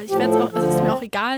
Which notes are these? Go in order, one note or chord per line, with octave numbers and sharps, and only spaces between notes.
A2 F3 G4
A4
D2 D3 F3 A4
F4
C4